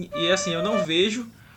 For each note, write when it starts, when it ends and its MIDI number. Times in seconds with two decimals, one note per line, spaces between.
0.12 0.51 74
0.54 0.82 75
0.71 0.79 74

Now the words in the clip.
E, assim, eu não vejo